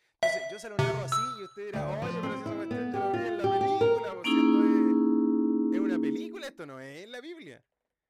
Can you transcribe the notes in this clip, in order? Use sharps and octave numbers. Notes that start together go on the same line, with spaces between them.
E5
C3
E6
D2
F3
C4
E4
B3
G4
F4
G4
G4
A#4
A#3 C#4 D#4 E4 G#4